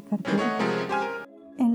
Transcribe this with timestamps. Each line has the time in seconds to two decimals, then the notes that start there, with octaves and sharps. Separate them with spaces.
0.25 D#3 E3 G3 C4 C#4
0.38 A3 C#5 D#5 F#5
0.59 C3 F3 G#3 C4 G#4 A#4
0.89 G4 C5 G#5 F6
1.02 A#4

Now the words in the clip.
cartel? En